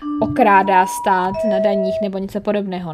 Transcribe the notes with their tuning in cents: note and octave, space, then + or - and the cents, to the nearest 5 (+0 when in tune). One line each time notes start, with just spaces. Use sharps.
D4 +5
B5 -40
E5 -35